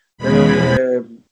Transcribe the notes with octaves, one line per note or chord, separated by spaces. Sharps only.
E2 B2 G#3 B5